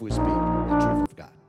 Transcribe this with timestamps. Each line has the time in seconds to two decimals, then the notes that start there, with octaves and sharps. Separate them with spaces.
0.10 A#1 D#4
0.68 D4